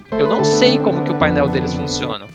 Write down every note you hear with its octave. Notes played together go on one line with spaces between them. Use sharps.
A3 C5
B4
D3 A4
B3
D3 C4
C4
D3 B3
B3
F2 B3
D3
D3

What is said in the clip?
Eu não sei como que o painel deles funciona.